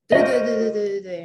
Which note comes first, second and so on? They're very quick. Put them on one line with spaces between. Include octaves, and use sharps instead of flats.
D#5 F#4 A#4 C5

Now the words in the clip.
对对对对对对对。